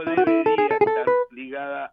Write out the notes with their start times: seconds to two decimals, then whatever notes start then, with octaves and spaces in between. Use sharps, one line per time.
0.07 E4
0.17 F#4
0.27 E4
0.46 A4
0.58 G#4
0.71 A4
0.81 G#4
0.87 A4
1.07 B4